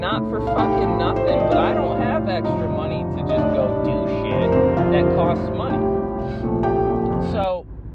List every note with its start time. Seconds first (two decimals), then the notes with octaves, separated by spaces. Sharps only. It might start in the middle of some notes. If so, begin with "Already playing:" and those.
Already playing: A2 A3
0.12 A2
0.36 A3
0.47 F5
0.58 A2 G4 G5
0.81 F3 A3
1.05 A2
1.16 C5
1.28 F3 A3 D5
1.40 D#5
1.51 A2 F4 F5
1.75 G3
1.99 A2
2.22 G3
2.44 F2 D#4 D#5
2.68 D3 G3
2.91 F2
3.14 D3 G3
3.29 D#5
3.37 A2 D4 D5
3.61 G3
3.84 A2
4.07 G3
4.31 F2 C5
4.42 A#4
4.52 D3 G3 C4 C5
4.77 F2 F4 F5
5.01 D3 G3
5.24 A2
5.48 G3
5.70 A2 G4 G5
5.94 G3
6.17 C2
6.41 A#2 F3 A3
6.63 C2 G4 G5
6.87 A#2 F3 A3
7.11 F2